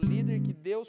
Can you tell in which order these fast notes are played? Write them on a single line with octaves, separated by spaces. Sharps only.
G3 C#3 B3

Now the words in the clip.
líder que Deus